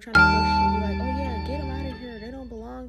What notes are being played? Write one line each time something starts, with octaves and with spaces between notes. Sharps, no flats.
D#2 G3 G#5 A5 F6 D7